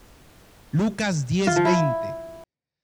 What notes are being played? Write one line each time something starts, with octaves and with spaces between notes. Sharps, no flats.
F4
F3
E4